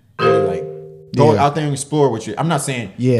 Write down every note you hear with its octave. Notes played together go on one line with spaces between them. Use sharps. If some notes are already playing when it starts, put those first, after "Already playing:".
D#3 G4 A4 A#4 C5 F5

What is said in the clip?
really like go Yeah. out there and explore what you. I'm not saying Yeah.